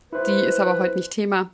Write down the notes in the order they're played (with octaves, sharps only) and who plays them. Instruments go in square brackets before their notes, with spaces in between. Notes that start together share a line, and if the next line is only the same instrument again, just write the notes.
[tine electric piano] E4 C5 [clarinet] B4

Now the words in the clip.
Die ist aber heute nicht Thema.